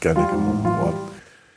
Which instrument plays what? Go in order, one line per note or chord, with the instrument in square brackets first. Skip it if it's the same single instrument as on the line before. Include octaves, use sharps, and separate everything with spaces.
[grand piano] G3 F4
G#2
A1
E3 F4
G3